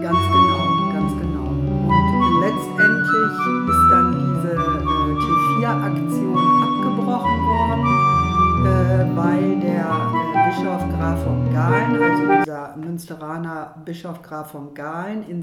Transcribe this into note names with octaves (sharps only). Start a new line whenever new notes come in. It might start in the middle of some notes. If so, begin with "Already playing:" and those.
Already playing: E4
F#2 C#6
C#4
E3
G3
D2
D2
C#3
G3
E2 B5
B3
C#6
D3
F#3
D3 F#6
D3
E6
F#3
D6
B3
E2 E6
B3
C#3
E3
D2 D6
D2
C#6
D3
D6
A#3
C#3
D4
E3
B3
D3 C#6
D3
G3
C#4
E2 B5
A#3 B5
A#5
C#3
D6
F#3
E2
E2
B2
F#3
D3
D4
G3
A#3
A#2 C#6
E4 B5
F#3 G5
C#4
E2
C#4
B2
A#3
D3 A#4
D4
A#4
F#3
G4